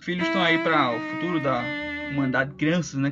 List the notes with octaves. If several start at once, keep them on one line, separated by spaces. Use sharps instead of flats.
E4
D#4
D4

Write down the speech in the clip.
Filhos estão aí para o futuro da humanidade, crianças, né?